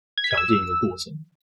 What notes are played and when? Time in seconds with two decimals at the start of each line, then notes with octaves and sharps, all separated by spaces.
0.18 G#6
0.24 B6
0.31 G#6
0.37 E6